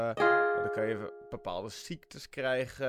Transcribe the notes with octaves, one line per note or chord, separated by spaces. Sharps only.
F4 G#4 D5 D#5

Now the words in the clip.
Nou, dan kan je bepaalde ziektes krijgen.